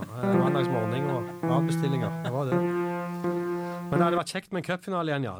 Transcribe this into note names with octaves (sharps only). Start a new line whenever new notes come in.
G3
F3
E3
F3
F3
F3